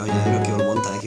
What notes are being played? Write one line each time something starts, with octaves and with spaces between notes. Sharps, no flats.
G#2 F#3 G#4
F#4
G#4
C#5
B4